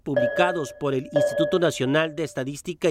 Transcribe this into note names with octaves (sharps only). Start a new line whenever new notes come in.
D5
D5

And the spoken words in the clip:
publicados por el Instituto Nacional de Estadística